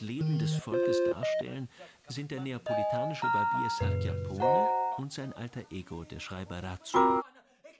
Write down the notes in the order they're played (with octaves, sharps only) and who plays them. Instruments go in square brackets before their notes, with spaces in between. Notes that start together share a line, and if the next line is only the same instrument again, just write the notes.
[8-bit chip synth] D#3
F4 C5
D#5
[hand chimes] D#5 G#5
A#5 F6
[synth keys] F#2 A#2 C#3 [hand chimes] B4
[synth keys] F#4 C5 D#5 [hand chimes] F#5 A#5
[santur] C4 A#4 [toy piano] F4 F#4 D6